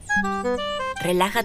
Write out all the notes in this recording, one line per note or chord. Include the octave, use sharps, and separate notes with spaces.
G#5
G4
B3
D5
C5
G5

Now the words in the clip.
Relaja